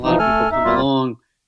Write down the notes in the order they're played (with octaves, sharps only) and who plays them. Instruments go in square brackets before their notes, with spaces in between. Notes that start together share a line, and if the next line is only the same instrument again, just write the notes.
[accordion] E3 F3 D#4
[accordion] A3 [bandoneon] A4 G#5 F6
[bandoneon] D#4 [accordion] E5
[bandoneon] G3 A#3 F4